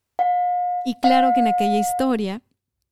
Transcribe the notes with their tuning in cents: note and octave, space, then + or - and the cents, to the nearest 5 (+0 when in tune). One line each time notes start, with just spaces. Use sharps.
F5 +40
F5 +45